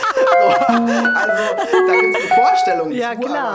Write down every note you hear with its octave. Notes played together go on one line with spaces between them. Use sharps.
C5
F5
A#3
F#6
E5
F#4
C#7
F#5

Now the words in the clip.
so, also da gibt es eine Vorstellung Ja, zu, klar.